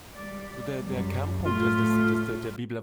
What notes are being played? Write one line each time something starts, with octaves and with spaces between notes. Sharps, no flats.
G3 D5
F#2 G3
A2 A3 F4